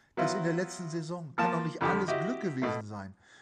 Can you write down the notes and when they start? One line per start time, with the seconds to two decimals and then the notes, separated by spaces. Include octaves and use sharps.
0.17 F#3 B3 E4 F4
1.38 F3 A#3 F4 A5
1.81 F2 D3 F3 G4
2.08 E4 F#4 G4 D#5
2.62 B2 A3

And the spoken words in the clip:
Das in der letzten Saison kann doch nicht alles Glück gewesen sein.